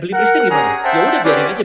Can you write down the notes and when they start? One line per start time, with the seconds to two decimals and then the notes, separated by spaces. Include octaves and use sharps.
0.12 A#4 F#5
0.49 C#4 D4 G4 G#4 A#5
0.83 C5 E5 F#5 G5 A5
1.24 C4 C#4 G4 B4 D5